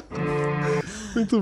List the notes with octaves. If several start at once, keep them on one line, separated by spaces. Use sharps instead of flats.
D3 F3